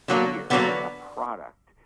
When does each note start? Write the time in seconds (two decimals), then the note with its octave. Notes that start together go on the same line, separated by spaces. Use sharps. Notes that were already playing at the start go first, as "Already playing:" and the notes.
0.08 D3 F#3 A#3
0.50 D3 F#3 A#3 B3